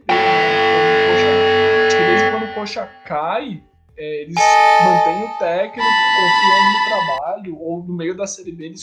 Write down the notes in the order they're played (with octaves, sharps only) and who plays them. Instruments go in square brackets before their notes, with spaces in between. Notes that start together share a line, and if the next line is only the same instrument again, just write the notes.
[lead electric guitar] A4 G5
[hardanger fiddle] A4 D#5 [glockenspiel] G#5
[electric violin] A5 B5